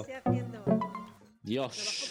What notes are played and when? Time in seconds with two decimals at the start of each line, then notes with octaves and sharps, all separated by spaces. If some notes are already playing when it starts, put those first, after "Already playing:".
0.26 A#2 F#3 B3
0.67 C#3 F#3 A3
0.81 B5
0.95 C6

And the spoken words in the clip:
estoy haciendo. Dios.